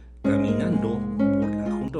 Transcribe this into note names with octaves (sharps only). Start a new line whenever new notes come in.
G#2 G#3 C#4
A#3
G#2 G#3
G#2 G#3 C#4
D#4
G#3 F4